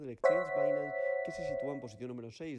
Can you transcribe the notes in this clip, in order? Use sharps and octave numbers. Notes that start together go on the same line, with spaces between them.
C5 C#5 E5 F#5 B6